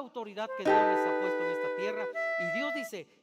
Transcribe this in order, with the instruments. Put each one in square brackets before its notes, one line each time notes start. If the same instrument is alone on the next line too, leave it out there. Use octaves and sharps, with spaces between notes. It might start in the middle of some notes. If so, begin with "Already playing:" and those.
[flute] C5
[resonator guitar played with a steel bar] D#4 G4 A4 [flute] B4
[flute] E5